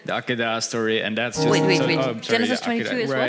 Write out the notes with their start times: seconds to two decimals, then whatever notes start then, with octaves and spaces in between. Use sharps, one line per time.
1.35 D#3 C#4